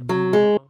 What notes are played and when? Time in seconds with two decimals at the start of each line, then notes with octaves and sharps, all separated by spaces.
0.09 F#3
0.33 G#3